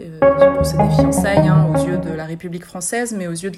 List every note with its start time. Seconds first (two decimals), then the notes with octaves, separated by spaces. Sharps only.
0.22 D#2 C#4 C#5
0.41 F#3 C#4 C#5
0.60 D#2
0.79 D#3 G#3 G#4
0.99 D#2 C#4
1.17 F#3
1.37 D#2 D#3 D#4
1.55 D#3
1.74 D#2 C#4
1.94 F#3